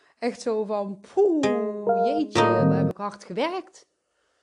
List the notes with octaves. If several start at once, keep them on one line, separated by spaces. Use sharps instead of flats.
G#3
A#4 F5
A2 A#3 D#4 F4
D#3 G3 C4